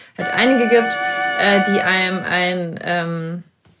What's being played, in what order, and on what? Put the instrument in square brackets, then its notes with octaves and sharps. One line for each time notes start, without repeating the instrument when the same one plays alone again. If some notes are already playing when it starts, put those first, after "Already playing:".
[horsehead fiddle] D5 F#5